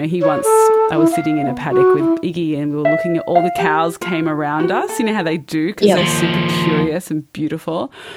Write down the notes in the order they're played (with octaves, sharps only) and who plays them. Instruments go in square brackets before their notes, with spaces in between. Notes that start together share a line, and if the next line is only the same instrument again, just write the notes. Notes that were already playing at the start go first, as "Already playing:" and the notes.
[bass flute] C#5
A4
E4
F5
B3
F#4
E4
[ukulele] E5
F5
G4
F4
F#4
A4
[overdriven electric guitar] D#2 F3